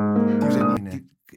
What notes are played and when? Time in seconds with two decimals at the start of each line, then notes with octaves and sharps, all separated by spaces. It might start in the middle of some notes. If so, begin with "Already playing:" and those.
Already playing: G#2
0.16 A#3
0.42 D4
0.61 D#6